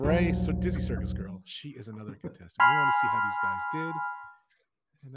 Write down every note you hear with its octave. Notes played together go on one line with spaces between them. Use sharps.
A#1 D#2 F3 F#3
G#5 B5 C6 F6